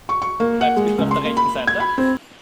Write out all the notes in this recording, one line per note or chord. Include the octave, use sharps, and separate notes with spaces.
C#6
C#6
A#3
F#5
G#3
C#2
C6
A#3
B5
G#6
B5
C4